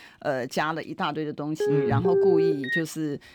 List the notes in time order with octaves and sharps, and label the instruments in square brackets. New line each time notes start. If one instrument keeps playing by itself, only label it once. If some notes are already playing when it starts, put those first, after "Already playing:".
[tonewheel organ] G#4
A#2
G4
A#6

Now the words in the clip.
呃，加了一大堆的东西，然后故意就是